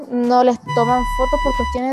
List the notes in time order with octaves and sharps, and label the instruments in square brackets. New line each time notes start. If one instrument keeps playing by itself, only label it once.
[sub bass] D3 [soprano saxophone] B5
[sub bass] D1
C#2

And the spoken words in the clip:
no les toman fotos por cuestiones